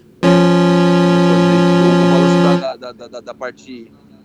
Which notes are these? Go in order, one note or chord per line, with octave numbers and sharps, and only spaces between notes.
F3 C#4